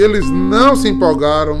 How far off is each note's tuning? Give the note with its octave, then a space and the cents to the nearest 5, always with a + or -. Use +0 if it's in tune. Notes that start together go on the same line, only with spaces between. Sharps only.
C4 +25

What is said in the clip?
eles não se empolgaram,